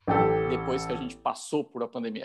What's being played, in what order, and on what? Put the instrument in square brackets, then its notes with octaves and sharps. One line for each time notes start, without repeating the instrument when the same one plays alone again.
[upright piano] A1 G4 A4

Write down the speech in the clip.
depois que a gente passou por a pandemia.